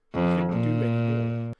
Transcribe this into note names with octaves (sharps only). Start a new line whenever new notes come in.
F2
A#2